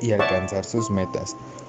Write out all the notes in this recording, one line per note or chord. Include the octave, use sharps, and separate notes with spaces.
C#5 D5 E5 F#5 A5 C#6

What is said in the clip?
y alcanzar sus metas.